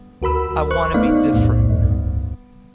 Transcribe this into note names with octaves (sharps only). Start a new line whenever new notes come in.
D2 F#4 A#4 B5 E6
C5 C#6 F#6
A3 B3 D#4 D5 F5
B1 E2 A2
C#2 G2